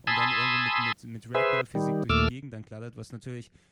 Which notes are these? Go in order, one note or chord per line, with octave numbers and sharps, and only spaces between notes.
G#5 A5 B5 C6 D#6 E6
G#4 B4 C5 E5
D#3 G3
D#2 A#2 A3 D6 E6 F6